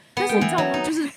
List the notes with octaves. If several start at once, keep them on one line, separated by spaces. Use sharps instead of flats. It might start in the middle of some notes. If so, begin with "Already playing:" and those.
B3
G5
E3
F#3
D#4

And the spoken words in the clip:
但是你知道吗？就是